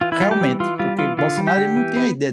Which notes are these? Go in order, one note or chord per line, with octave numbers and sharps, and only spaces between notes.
E3 F4
E4
G3 F4
G4
E3
E3 F4
G3 F4
E3 F4
D3 F4
G3
G4
D3
E3
B3